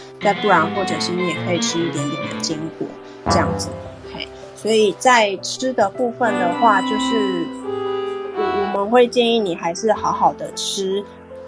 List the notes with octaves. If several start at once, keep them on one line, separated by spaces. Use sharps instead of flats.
F3
B3
G#2
F#4
A2
C5
A#2
A#3
B4
C#3
D5
A2
E2 G2 E3 F3
B3 D4
C4 B5
G4 G#4
E4 F#4